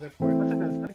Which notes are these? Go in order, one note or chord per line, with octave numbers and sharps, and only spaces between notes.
E3 A3 C4 E4